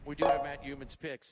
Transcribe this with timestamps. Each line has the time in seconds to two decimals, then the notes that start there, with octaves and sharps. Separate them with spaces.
0.22 C#5
0.25 G#5
0.29 F5